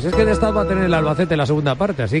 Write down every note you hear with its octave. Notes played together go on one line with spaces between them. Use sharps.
C#2 E3 B4 E6